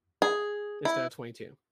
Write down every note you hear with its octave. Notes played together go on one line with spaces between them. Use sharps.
G#4
E4